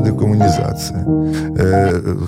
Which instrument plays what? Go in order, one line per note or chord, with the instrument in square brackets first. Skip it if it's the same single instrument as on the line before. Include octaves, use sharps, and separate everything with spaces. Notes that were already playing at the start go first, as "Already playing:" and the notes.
Already playing: [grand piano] C2 C3 D#3
D#2 D#3 F5
D#2 D#3
C3 F5